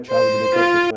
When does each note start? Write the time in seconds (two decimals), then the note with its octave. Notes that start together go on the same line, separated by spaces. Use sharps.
0.11 C5
0.55 F4